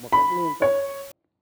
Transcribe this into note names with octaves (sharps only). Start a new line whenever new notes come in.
B5
C#5